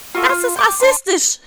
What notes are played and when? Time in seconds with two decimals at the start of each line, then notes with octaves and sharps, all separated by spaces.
0.15 F4 F#4 A4
0.29 F4
0.56 G5 D6
0.80 D4 C6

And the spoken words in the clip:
Das ist rassistisch.